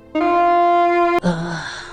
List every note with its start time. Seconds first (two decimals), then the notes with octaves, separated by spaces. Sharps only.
0.15 D#4
0.21 F4